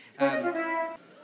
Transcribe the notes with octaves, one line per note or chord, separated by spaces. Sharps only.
C#4
D#5
F4
E4